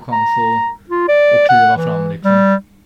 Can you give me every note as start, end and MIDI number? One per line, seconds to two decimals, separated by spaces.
0.12 0.70 82
0.90 1.03 65
1.08 1.46 74
1.49 1.72 78
1.77 2.15 52
2.25 2.55 55